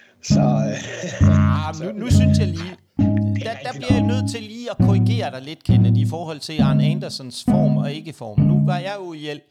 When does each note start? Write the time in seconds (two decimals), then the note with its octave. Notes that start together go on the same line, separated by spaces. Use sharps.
0.30 D3 G#3 C#4
1.20 F#2 D3 G#3
2.10 F#2 D3 G#3
2.99 G#2 G#3 C#4
3.90 G#2 G#3 C#4
4.79 A2 F#3 B3
5.69 A2 F#3 B3
6.59 D3 G#3 B3
7.48 D3 G#3 B3
8.38 D3 G#3 C#4